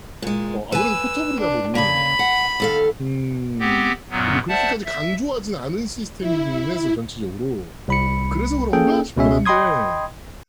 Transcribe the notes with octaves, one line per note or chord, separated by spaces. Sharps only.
A#2 G#3
B4 G#5 E6
D4
C#3 A#3 B5
F#5
D#2 A4 F5
B3 C4 G4
F#2 A#2 F#3 B3
C5 D5 E5 F#5 A5
E5
E4
C2 B5 C#7
A#3 C#4 G#4 A4 G5
C#2 B2 G#3 C#4 E5
D#5 G5 B5 C6 D#6 G#6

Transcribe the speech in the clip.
어, 아무래도 포터블이다 보니, 음, 뭐 그렇게까지 강조하진 않은 시스템이기는 해서 전체적으로. 그래서 그런가 싶긴 한데,